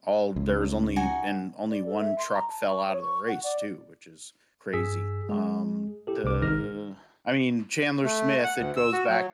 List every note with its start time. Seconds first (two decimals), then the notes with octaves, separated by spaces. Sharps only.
0.36 C#2
0.96 D#4 F#4 G#5
1.70 D5
1.86 A4
2.00 E5
2.18 C6
2.34 A#5
2.49 A5
2.68 C#6
2.89 C#5
3.01 C#6
3.28 F#5
3.44 D5
4.73 G2 G#4 E6 B6
5.29 G#3 G#4
6.07 E4 G4 A4
6.24 C2 C3 G3 D6
6.42 G#1 D#3 D#4 F6 A#6
8.04 A3
8.44 F#5
8.59 D2
8.77 E6
8.92 F#4
9.09 F#3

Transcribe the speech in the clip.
all there's only and only one truck fell out of the race too, which is crazy. Um, the I mean, Chandler Smith, it goes back